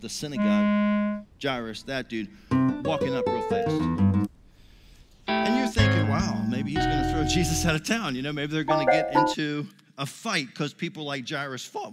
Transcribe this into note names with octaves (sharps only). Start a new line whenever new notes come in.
G#3
C3
D4
C#5
B4
A4
A#3
D#3
E2
G2
G#2
A3 E4 G4
G#2 D#3 C4 C#5
A2
G3
E1 D#4 F#4
E4 D#5 G5 D6
C5 C#5 D#5 F5 F#5
D#4 F4 C5 B5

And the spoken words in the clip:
the synagogue, Jairus, that dude, walking up real fast. And you're thinking, wow, maybe he's going to throw Jesus out of town. You know, maybe they're going to get into a fight because people like Jairus fought